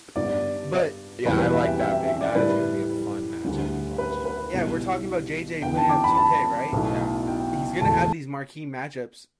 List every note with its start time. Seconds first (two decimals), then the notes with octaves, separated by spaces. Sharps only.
0.16 G2 G3 B3 D4 D5
1.25 E2 B2 G3 E4 B4
1.39 B4
1.53 E5
1.66 G5
1.80 E5
1.93 E5
2.08 E5
2.21 D5
2.35 A2 G3 E4 B4
3.45 D2 D3 G3
3.98 B4
4.25 B4
4.54 B1 B2 G3 E4
5.62 E2 D3 B3 E4 G5
5.77 A5
5.89 D6
6.04 B5
6.17 A5
6.72 B1 B2 A3 E4
7.27 G5
7.81 E1 E2 E3 A3 A5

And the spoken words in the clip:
but yeah, I like that pick. That is going to be a fun matchup to watch. yeah, we're talking about JJ putting up 2K, right? Yeah. He's gonna have these marquee matchups.